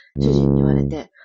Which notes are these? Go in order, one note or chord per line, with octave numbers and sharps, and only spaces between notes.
C#2